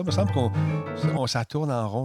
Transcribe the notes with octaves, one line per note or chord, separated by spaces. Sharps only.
G2 A#2 F3
B4 G5 A5
D#3 G3 G#3 C4 D#4
A4 C#5 D7
A#3 B3 E4
D#3 E3 D#4 F4 F#4 B4